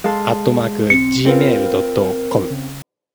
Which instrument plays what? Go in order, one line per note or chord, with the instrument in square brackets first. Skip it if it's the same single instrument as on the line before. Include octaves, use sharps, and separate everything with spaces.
[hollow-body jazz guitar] G#3 A4 [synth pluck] F5 C6
[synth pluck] B1 [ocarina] C4 [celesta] C#7
[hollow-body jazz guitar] C4 [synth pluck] F4 B4 F5 [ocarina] A#4
[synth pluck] C#3